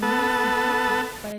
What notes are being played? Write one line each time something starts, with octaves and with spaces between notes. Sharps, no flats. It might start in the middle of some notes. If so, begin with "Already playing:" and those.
B3 A4